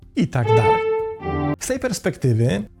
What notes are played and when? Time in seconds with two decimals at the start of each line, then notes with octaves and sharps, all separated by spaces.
0.45 A4
1.20 E2 D3 G4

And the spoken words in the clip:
itd. Tak Z tej perspektywy